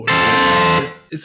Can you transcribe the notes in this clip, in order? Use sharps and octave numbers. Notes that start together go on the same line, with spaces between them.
A4 C5